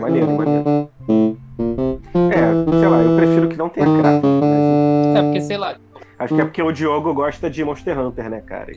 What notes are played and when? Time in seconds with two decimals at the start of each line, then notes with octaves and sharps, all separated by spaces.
0.08 E3
0.21 D#3
0.27 D3
0.38 D#3
0.46 D3
0.65 D3
1.09 A2
1.59 A#2
1.78 C3
2.15 F3
2.35 E3
2.67 D#3
2.72 E3
3.80 D3
3.86 D#3
4.03 D3
4.23 C#3
4.41 D3
6.30 D#3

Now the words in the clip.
maneiro, maneiro. É, sei lá, eu prefiro que não tenha craft, mas enfim. É, porque sei lá, Acho que é porque o Diogo gosta de Monster Hunter, né, cara?